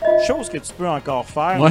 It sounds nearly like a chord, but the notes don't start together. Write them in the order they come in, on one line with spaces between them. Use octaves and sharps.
E5 D#5 F4